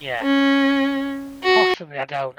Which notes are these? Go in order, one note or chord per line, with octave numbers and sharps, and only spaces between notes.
C#4
F#4